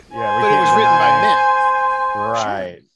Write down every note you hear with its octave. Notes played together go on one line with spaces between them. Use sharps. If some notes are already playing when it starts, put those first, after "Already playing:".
C5 G#5